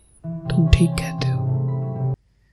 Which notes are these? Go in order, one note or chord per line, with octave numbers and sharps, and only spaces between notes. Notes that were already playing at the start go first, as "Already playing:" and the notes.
E3
C3
C#4
C4
C3
G#2
A3
B5
F#3
C3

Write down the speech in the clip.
तुम ठीक कहते हो।